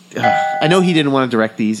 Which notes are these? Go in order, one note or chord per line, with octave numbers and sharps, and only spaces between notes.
D#5 F#5 G5 F#6 B6